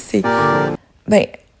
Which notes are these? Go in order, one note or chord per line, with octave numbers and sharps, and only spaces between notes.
A#2 G4 A#4 D5
A#2 D3
D3 F3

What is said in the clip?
c'est ben